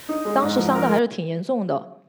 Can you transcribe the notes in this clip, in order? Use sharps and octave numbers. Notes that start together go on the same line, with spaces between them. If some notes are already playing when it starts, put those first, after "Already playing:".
D#4
G#3
G#2
F3
A#4